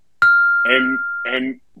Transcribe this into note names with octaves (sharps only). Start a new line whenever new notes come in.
F6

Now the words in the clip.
and and